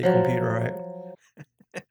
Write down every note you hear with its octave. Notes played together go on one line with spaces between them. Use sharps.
F3 F#3